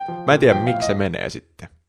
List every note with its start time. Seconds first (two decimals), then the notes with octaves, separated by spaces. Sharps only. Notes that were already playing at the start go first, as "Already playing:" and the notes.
Already playing: G5
0.08 F3
0.30 A#2
0.52 F3 G5
0.67 F5
0.74 A2
0.82 D#5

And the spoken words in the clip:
mä en tiedä miksi se menee sitten